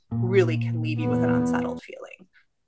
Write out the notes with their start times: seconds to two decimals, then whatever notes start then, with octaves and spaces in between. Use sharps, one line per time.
0.12 A#2
0.99 E2 B3